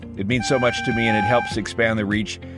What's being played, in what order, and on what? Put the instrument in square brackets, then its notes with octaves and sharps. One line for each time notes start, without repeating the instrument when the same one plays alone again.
[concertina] G5
[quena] G#5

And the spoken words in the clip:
It means so much to me and it helps expand the reach